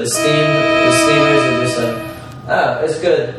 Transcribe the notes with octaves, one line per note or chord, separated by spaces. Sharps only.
E4 D#5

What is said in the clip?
The steam, the steamers are just like, ah, it's good.